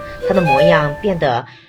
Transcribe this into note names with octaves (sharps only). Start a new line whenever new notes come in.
B4
C5
G#5
D5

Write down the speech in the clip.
他的模样变得